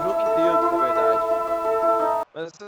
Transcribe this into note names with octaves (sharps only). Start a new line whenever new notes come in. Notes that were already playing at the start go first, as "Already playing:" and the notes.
Already playing: E4 A4
E5
A4
E4
E4
E5
A4
E4
E4
E5
A4
E4
D#4